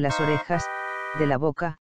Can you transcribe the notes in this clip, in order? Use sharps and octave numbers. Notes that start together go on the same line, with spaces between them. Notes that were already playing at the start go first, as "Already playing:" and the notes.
D#4 C5 F5 C#6
G4 B4 D#5 G5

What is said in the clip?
las orejas, de la boca,